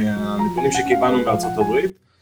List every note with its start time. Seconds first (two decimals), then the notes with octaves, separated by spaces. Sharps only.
0.16 F#3
0.39 F3 A#5
0.58 G#5
0.63 C#4
0.75 F#5
0.85 C#4
0.92 F5
1.09 G#3 B4
1.27 F3 F5
1.43 F#5
1.55 F3
1.61 G#5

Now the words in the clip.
הנתונים שקיבלנו מארצות הברית,